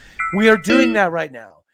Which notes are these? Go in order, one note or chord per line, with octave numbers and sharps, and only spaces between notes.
E6 F#6 B6 C7 D7
A#3 E4 C#5 E7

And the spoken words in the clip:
We are doing that right now.